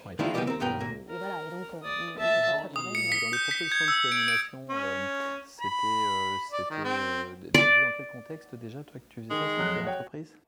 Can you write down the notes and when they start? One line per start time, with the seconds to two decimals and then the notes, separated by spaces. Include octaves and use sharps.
0.19 D#3 G#3 D4 E4 F4
0.34 C#3 G3 A#3 B3 G4 D#5
0.47 C4 A#4
0.60 B1 G2 B3 A#4 G5
0.80 A#2 A#3
1.09 A#4
1.82 D5 D#6
2.18 E5 A5
2.76 D#6
2.95 C#7
3.12 B6
3.33 G6
3.51 B6
3.72 G#6
3.88 E6
4.12 D7
4.28 D7
4.69 C#4
5.60 B5
6.51 D5
6.70 D#3
6.84 C4
7.54 D5
9.31 D#3 G#3
9.57 F2 F#3 F#6
9.85 F#4 C#5 G5